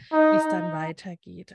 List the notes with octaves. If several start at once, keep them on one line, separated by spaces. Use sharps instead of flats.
D#4